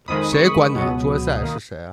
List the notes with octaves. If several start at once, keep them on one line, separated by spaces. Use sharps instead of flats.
F2 D#3 G#3 B5 D#6
C#6
B5 D#6
C#2 B2 F#3 B3
D#3 A#3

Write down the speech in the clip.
谁管你桌游赛是谁啊？